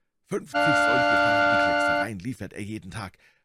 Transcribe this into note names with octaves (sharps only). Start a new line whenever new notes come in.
D4 F5 F6 F#6